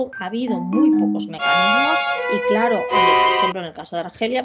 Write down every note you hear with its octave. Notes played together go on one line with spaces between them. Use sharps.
G6
B3
D#4
G#3
C#5 F5 G#5 C#6
B4
F#4 G4 C5 D#5 B5 C6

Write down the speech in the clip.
ha habido muy pocos mecanismos y, claro, eh, por ejemplo, en el caso de Argelia,